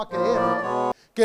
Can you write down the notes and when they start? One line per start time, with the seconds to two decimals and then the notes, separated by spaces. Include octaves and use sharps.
0.11 A2 F3 A#3 C5
0.36 D5
0.57 D5
0.62 B2 G#3 B3 C#5